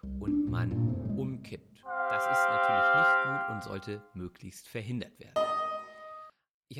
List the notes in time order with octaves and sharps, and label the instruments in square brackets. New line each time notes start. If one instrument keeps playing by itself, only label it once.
[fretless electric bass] C2
D4
D2 A#2
D#1 G2 A#2
F1 A2 C3
G3 G#3
[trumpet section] C4 G4 F5
[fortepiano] D#5